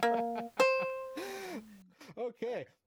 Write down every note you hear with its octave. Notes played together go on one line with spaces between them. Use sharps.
A#3
C5